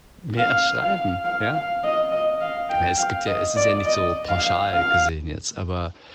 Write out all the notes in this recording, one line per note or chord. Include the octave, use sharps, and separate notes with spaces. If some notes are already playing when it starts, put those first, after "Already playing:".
F5
F5
F5
F5
D#5
D#5
F5
G5
F5
D#5
D5
D#5
F5
F5